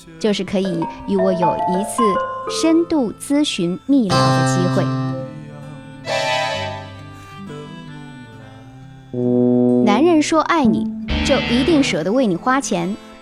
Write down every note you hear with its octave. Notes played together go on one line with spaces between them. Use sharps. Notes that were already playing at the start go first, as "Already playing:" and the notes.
D5
A#5
E5
A5
F5
D5
C6
C5
A4
C3 C4
C#5 D#5 E5 G5 A5 B5
B2
A3
D2 D3 D#3 B3 D4 D#4